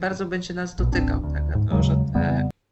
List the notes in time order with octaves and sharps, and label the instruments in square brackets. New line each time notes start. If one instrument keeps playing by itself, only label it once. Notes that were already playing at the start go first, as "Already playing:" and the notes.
[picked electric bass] A#1 B2
D1 A1 C4 D4
D2
G#2
D#2 C#3 F#3 G#3
F2 C#3 G3 B3